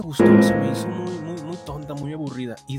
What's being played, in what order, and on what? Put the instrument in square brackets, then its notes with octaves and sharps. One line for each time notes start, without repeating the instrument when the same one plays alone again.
[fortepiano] A2 E3 G#3 A#3 C4 F4